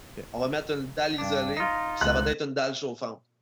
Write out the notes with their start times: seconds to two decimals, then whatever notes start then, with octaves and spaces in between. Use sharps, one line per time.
1.18 G2 D4
1.57 D#4 F4
2.01 C#2 F#6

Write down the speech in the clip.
Okay. On va mettre une dalle isolée, puis ça va être une dalle chauffante.